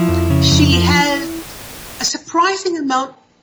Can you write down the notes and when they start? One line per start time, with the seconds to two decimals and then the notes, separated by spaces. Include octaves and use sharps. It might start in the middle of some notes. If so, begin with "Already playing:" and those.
Already playing: F3 E4
0.08 F2
0.30 C#3
0.51 F2
0.72 F3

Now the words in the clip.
she had a surprising amount,